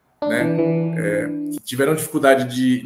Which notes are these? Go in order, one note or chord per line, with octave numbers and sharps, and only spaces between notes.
D4
E3
E3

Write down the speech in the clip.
né, é, que tiveram dificuldade de.